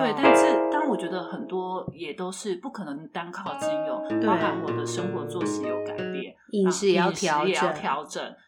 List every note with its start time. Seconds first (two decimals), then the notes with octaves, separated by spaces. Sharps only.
0.23 E4 G#4 A#4 C5 D5 F5
3.46 C#4
3.61 D#4
4.10 A2
4.41 F#4
4.68 A#2
4.98 D3
5.41 G#2
5.63 D#5
5.98 F#3